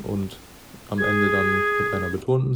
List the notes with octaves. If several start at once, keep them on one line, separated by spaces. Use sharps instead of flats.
G#4 G#6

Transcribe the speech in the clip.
und am Ende dann mit einer betonten